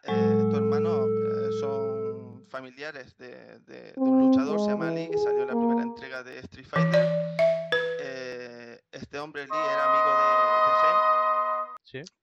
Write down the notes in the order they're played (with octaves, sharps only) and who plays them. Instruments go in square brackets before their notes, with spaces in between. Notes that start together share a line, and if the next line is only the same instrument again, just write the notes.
[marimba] A2 F#3 G#3 [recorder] A4
[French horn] C4
G#3
E3
G#4
A#3
[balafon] E3
D5
E5
B4
[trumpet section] B3 D#5 C6